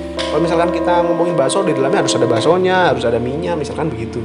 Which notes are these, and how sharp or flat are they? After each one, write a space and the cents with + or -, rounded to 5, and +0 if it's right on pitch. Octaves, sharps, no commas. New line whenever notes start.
E4 -5 C5 +30 D#5 +0